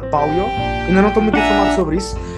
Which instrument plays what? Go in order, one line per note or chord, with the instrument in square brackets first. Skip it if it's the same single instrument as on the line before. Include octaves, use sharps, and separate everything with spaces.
[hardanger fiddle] G4 G5
[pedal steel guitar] D4 F#5 G#5 [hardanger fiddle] E5 A#5